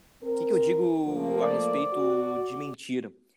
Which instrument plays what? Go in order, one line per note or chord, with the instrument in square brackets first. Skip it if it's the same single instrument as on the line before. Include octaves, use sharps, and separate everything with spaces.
[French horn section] C4 A#4
F3 A3 A#3
[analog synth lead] D5
[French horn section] F#4